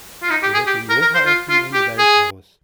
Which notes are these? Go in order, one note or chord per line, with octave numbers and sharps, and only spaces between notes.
F4
D#4
G4
G#4
G4
A#4
A#4
C5
F4
F4
G4
G#4